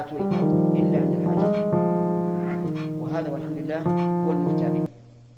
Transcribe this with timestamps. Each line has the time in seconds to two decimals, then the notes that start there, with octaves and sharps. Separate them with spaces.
0.19 G3
0.31 F3
0.41 D#3
0.52 F3
0.80 G3
0.95 G3
1.11 D#3
1.26 F3
1.37 G3
1.42 G#3
1.72 F3
2.64 D#3
3.86 F3
4.46 D#3